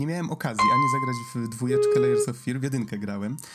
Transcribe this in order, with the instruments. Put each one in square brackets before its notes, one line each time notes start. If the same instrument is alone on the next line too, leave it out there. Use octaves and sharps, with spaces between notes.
[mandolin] C6
[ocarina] G#4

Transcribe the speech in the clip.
nie, miałem okazji ani zagrać w dwójeczkę Layers of Fear, w jedynkę grałem